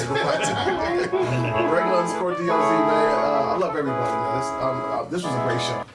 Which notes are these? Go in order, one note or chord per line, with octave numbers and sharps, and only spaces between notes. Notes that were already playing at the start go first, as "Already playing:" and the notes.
Already playing: C#4
A4
A4
B4
G#5
F#5
D5
C#5
A3 E4 G#4
C#5
B4
A4
A4
B4
D5
C#5
A3 E4 G#4 B4
C#5
B4
C#5
E5
B4
A4
C#4 E4 G#4 B4
G#3 B3 E4 G#4 D5
E5
D5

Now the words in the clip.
ain't gonna lie to you. regular underscore DOZ, man. Uh, I love everybody, man. This um, uh, this was a great show.